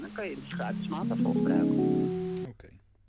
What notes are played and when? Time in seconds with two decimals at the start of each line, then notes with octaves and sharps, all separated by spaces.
0.02 G#3
0.19 F2
0.36 C#3
0.52 F3
0.69 G#3
0.86 F2
1.02 C#3 A#3
1.19 F3 B3
1.36 G#3 G#4
1.46 C#4
1.53 F2 D#4
1.70 C#3
1.79 F#4
1.87 F3
2.04 F#2